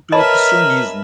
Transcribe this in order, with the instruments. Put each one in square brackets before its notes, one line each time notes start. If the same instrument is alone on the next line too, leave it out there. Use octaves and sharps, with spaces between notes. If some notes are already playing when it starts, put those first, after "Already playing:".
[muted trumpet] A#4 [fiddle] B4 E5 [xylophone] C#5 A5 B5 [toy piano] D#5